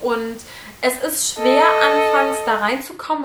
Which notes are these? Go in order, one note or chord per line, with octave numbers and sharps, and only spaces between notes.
A4 D#5